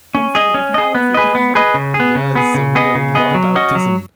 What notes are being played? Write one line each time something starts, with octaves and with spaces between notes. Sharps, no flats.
C#4
G#4 D#5
C#4
G#4 D#5
B3
G#4 B4 D#5
B3
G#4 B4 D#5
C#3
G#4
B3
C#3
B3 G#4
C#3
B3 G#4 D#5
C#3
B3 G#4 D#5
F#3
C#4 F#4 D#5
F#3